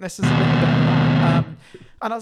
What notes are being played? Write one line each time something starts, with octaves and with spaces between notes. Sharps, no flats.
D#2 B2